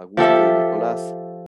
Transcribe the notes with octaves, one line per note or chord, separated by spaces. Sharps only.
F3 G4 A4 E5